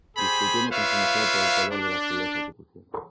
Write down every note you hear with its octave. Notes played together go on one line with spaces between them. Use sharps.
G4 G#4 C5 G#5 B5
F4 B4 C#5 E5 F5
D4